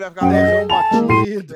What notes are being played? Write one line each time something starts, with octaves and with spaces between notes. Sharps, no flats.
F#2 F#5 G5
D#5
G#4
G#5 A5 B5 F7
G#3 A#3
A2 C6 C7 D#7